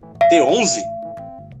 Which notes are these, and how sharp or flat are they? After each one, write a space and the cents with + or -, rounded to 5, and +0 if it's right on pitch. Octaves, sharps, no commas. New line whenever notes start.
E5 +45